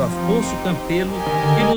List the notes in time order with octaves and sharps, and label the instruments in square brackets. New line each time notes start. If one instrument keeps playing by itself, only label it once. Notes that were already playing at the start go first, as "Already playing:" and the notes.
Already playing: [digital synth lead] F3
[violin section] C4 D#4 G4
G4 A#4 D#5 G#5
[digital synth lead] D#3
D3
G#3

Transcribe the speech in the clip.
Afonso Campelo e no